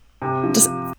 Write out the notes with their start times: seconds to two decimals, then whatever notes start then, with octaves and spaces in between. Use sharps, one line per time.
0.22 C3
0.44 F3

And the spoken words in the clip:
das,